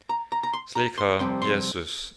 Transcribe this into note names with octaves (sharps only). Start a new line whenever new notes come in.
A#5
A#5
A#5
C6
A#5
C6
F2 C3 G3 C4 C6
C6